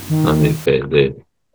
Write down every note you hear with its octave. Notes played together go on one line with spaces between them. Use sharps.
D#3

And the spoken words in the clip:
en effet.